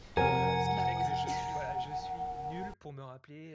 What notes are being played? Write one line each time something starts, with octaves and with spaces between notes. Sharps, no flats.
F2 C3 A#4 F#5 G#5